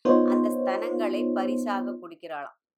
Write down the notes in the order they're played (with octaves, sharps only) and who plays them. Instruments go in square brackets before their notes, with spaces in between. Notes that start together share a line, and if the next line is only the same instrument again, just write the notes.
[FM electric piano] B3 D#4 F4 C5 C#5